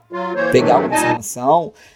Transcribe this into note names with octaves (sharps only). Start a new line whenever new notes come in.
F#3 F4
E3 A#3 C5 C#5
G2 C3 D#3 E3 F#3 A3
A#2 G3 D#4 D#5 G#5 A5